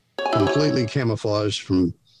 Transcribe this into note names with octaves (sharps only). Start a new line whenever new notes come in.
C#5
G#5
E4
G4
C#5